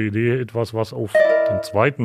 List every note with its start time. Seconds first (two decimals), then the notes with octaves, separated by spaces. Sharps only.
1.14 D#5
1.19 D5
1.24 E4
1.29 A#4